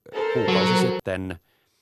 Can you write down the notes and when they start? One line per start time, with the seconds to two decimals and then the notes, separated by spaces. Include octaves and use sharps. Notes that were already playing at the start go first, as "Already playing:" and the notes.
0.14 A4 A#4 C5
0.48 F#3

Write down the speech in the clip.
kuukausi sitten,